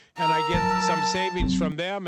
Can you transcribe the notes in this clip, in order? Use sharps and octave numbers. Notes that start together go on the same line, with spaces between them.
A#4 A#5 E6
F3 F#3 A5
F#3 C4